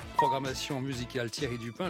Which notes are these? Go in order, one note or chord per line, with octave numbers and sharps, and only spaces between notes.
A#5